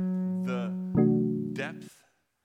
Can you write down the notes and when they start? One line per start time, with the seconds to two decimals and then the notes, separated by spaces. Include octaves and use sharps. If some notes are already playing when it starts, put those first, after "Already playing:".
Already playing: F#3
0.95 C3 E3 A3 D4 F#4